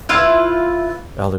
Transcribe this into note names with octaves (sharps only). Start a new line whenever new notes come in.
E4 F4 B4 F5